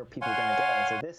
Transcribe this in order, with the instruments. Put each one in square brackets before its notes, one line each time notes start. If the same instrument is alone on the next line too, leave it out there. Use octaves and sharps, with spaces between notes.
[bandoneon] C#5 F5 F#5 G#5 C6